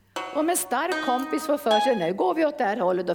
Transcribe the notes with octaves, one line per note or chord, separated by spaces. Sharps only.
F#3
D#4
G#5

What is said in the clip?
Om en stark kompis får för sig, nu går vi åt det här hållet, då